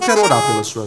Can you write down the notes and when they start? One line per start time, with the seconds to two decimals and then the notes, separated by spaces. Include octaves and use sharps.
0.01 F#4
0.09 B4
0.16 G#3
0.23 A#4
0.30 G#4